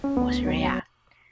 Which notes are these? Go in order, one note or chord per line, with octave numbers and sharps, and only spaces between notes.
C#4
D2 B3
F#3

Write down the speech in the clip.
我是瑞亚。